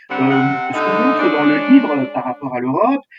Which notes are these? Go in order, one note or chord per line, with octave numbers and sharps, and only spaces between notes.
D3 G3 C4 F#5
C3 F#5
D3 A3 D#4
G#3 C#4 D4